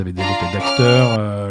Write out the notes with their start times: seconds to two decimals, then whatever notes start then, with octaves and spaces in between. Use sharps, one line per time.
0.19 D4 F4 F5 A#5
0.60 C#4 D6 F6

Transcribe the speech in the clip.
avaient développé Daxter, euh,